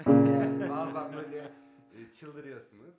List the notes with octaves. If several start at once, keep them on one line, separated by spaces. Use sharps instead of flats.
A#2 C#3